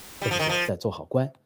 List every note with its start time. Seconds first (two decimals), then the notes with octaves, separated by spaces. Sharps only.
0.22 G3
0.31 F3
0.39 D#3
0.49 F3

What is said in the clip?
或者说再做好官。